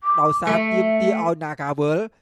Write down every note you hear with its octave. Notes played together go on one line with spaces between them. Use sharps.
D6
A3 E5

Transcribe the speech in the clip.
ដោយសារទៀមទាឲ្យនាការវើល